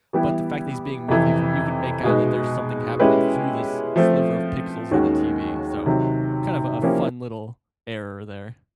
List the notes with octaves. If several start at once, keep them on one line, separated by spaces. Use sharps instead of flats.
E3 G3 B3 E4 G4
F2 C3 E3
B2 G#3 B3 D#4
G#3 C#4 E4 G4 B4
F3 A3 C4
D#2 D#3 G#3 C#4 F#4
C3 D#3 F#3
F3 A#3 C#4 E4 G4